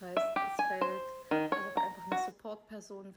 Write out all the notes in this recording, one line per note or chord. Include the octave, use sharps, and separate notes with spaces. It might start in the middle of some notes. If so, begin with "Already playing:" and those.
E5
G4
G#5
C5
D#3
C#5
A#5
F#4